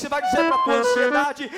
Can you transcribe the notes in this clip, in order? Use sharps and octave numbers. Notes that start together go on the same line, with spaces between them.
F#5
E4
C6
A#3
B4
B3
D4